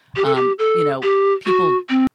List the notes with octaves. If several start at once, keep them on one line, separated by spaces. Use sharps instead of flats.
G4
A4
G4
A4
G4
F#4
C4